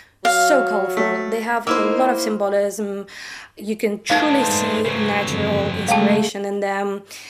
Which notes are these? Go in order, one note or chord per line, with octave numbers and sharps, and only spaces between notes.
F#3 F5
A3
A#3 D#4 E4 C5 E6
E3 G#3 A3 D4 D#4 F5 D6
G#2 C5
C#3 F#3
G1 F2
G#3 A3 F5 G5 A5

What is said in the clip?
so colorful. They have a lot of symbolism. You can truly see natural inspiration in them.